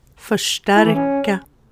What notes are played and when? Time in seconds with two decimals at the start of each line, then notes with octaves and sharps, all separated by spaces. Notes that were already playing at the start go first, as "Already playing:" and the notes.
0.76 E4
0.85 E3
0.94 C#4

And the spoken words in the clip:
förstärka